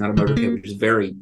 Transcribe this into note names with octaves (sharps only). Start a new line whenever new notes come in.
E3
C#3
A#3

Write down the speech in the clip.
not a motorcade, which is very